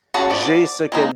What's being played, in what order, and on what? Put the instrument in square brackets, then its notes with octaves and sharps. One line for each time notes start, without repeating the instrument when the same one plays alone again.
[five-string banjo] C#4 F#4 G#4 F#5 A5
F3 D5
D5
G#3 A#3 D#4